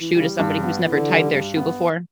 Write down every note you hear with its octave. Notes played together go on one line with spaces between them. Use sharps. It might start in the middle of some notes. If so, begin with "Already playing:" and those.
Already playing: E3
C#3 G3
G2
C#3
B3
D3 E3
G3
G2
B3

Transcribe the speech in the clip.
shoe to somebody who's never tied their shoe before,